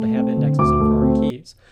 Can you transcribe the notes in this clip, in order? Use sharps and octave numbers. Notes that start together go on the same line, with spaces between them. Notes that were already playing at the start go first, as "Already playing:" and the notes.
Already playing: A3
C4
D3
D2 D6
A3
C4